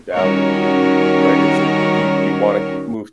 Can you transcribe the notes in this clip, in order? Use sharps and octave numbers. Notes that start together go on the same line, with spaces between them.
D#3 G3 C#4 F#4 A#4 C#5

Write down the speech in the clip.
DAO would be, right? Is it do you do you want to move